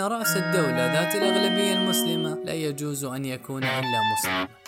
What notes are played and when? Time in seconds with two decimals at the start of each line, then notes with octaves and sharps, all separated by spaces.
0.24 E3 D#4 F6 G#6
0.75 G#5
1.22 A#3 F#4 G7
3.62 C3
3.83 A5
4.24 F#2